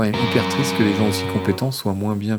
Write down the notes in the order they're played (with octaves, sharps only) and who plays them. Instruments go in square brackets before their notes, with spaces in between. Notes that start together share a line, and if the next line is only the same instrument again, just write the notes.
[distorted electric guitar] F#4 A#4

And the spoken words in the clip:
même hyper triste que des gens aussi compétents soient moins bien